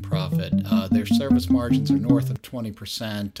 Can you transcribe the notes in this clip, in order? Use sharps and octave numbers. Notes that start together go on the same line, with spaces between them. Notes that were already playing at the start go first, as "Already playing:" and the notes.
Already playing: G2
D3 D#3
E3
G2 G3
A3
G2 A#3
A#3
F2 B3
C4
D3 C4
C#4
C3 C#4